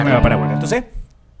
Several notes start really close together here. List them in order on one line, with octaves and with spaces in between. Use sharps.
D4 A3 D3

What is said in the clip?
no me va para bola. Entonces,